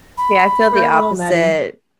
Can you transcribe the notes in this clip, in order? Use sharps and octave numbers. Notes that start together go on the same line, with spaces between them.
B5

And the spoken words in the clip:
Yeah, I feel the We're a little nutty. opposite.